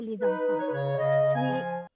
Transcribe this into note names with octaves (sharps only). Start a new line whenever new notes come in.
D#4 B4
D#4
C#5
B4
C#3 C#5
C#3 D#5
C#3
G#5
F3